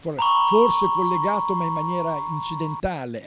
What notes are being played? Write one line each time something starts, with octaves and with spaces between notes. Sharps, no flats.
A#5 B5 C#6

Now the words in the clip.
forse collegato ma in maniera incidentale,